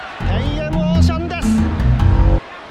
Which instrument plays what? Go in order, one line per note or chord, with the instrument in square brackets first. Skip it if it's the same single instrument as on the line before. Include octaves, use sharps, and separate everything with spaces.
[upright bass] F1
D2
F3
E2
A3
D#2
B1
F#1